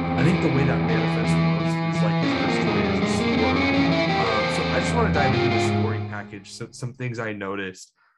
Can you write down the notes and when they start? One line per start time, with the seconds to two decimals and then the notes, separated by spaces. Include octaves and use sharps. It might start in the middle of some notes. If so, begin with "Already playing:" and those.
Already playing: E2 C4
0.18 E3
0.53 E2
0.89 E3
1.24 E3
1.60 E3
1.95 E3
2.22 C#4
2.31 F3 C4
2.48 A#3
2.66 F2 G#3
2.84 G3
3.02 F2 G#3
3.20 A#3
3.32 C#4
3.37 F2 C4
3.56 C#4
3.73 E3 C#4
3.92 E4
4.08 E2 G4
4.23 A#4
4.26 C5
4.44 E2
4.80 E2
5.16 G#2 G4
5.33 F4
5.51 G#2 F4